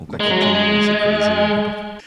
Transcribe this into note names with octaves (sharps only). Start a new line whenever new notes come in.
G#3
F#3
G#3
G#3